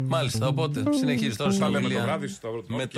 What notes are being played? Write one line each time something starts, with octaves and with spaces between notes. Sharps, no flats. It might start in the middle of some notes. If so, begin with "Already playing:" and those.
Already playing: C3
A2
D3
C3
D3
C4
D4
C4
B3
A3
G3